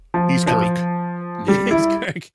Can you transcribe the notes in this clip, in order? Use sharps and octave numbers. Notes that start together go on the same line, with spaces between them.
F3
F3
G3
E4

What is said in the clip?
He's Preppy. Kirk. he's Kirk.